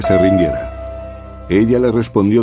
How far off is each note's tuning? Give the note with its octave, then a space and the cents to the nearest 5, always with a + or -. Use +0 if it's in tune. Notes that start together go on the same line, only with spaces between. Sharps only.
E5 +5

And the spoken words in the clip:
se rindiera. Ella le respondió